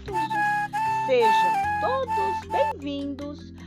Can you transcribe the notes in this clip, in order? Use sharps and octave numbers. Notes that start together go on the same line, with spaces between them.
A5
A5
G#5
G#5
A5
A5
G5
G#5
A5
A5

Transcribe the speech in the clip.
Tuso. Sejam todos bem-vindos